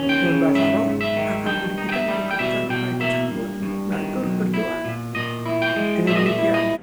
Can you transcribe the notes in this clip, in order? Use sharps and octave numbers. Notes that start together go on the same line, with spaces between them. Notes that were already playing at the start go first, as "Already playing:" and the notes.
Already playing: D#2 C#4
G5
C#3
G#2 E5
G#2
E5
D#3
G2 G5
D#4
G5
E5
G3
G5
B2 E5
B2 G5
A#3 E5
G2
G2
D#3
B1
E4
A#2
A#2 D#5
E4
G5
G#3
A#2 E5
D#5
E5
E4
D#5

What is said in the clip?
dengan bahasa roh, akal budi kita nggak ikut nggak ikut campur, nggak turut berdoa. Dengan demikian,